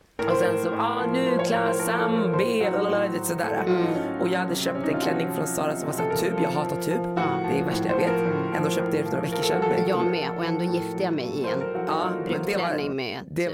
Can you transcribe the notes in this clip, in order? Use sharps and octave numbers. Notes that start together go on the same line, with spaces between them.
A2 A#4
C5
A2 A#4
A2
F3
F3 C5
C#5
A2 A#4
C5
F3 A#4
A4
F3
A#4
A2 C5
F#3 F#4
D#4
A2
A2
A2 A4
F#4
F#3 F4
D#4
A2 C#4
F#3
C3
C4
C3 C#4
D#4
F4
F3 F#4
F3
C3
C3
A4
F3 A#4
F3
F3
F3
A2 F#4
F3
A2
C5
F3
A#4
A2
F3
A2
F3
F3 A#4
A4
F#4
F3 A4
F3
F3
F3
A2
F#3
A#2
C5
F#3 A#4
A#4
F#3 F#4
D#4
F#3 F4
F#3
F#3